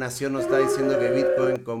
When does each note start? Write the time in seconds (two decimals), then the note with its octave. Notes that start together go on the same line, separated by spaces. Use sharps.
0.38 F4 D#5
0.49 G4
0.60 G#4
0.71 F#4
0.82 F#4 D5
0.93 C#5
1.05 C5
1.16 C5
1.22 D5
1.26 C#5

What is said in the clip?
nación nos está diciendo que Bitcoin